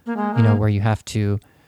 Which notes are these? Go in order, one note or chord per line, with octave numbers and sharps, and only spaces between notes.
A#3
G#3
A#3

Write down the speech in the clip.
you know, where you have to